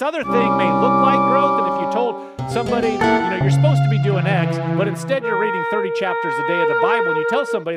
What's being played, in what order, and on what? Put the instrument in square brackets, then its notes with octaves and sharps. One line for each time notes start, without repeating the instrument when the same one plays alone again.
[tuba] C2 [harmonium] G3 C#4 [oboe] D6
[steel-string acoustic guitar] C3
F5
G#3 B3
G4
[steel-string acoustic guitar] A#3 E4 [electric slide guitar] A4 F#5
[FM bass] C#3 [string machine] F5
[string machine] E3
[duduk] A#4
A#4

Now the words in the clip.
other thing may look like growth. And if you told somebody, you know, you're supposed to be doing X, but instead you're reading 30 chapters a day of the Bible, and you tell somebody,